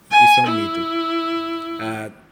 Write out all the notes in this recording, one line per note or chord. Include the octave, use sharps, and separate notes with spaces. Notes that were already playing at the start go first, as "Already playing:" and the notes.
G#5
E4